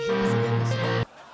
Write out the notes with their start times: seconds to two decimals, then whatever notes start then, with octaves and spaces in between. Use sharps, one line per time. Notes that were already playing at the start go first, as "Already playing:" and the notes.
Already playing: A#4
0.09 G3
0.26 A#2
0.44 A#2
0.61 A#2
0.71 C5
0.79 F3
0.84 A#4